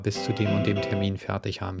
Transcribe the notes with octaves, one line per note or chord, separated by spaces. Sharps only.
G2 G3 C4
A#4
E2 C3 E3 G#3 E4 C5
E5
C3 E3 G3 C#5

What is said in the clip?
bis zu dem und dem Termin fertig haben.